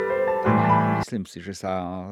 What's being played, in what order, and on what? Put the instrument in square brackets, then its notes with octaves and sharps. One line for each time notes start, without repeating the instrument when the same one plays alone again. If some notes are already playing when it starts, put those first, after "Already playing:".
Already playing: [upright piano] G3 A4 B4
C5
A5
A2 E3 G3 C6
A5
B5